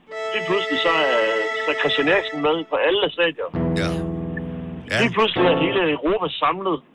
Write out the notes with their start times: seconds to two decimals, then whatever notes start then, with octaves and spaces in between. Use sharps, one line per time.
0.11 A4 E5
3.54 B1 E2 E3
5.36 B2 F3 B3 C#4 E4 A4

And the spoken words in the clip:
lige pludselig så er, så er Christian Eriksen med på alle stadier. Ja. Ja. Lige pludselig er hele Europa samlet